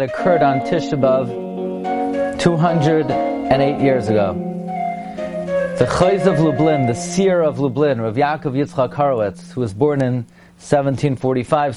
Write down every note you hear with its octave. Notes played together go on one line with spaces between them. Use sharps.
D#5
A#3 C#4 F5
A#3 C#4
F#3 A#3
F#3 A#3
F#3 A#3
A#3 C#4 F#5
C#5
C4 D#4 F#5
D#4
A#3 C#4 F5
F5
G#3 C4 F#5
F#3 F5
F3 F#5
F#5
F5
F3 D#5
C#5
C5
D#5
F#3 F5
C#5
D#5
F5
F3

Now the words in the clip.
occurred on Tisha B'Av 208 years ago. The Chayz of Lublin, the seer of Lublin, Rav Yaakov Yitzchak Horowitz, who was born in 1745,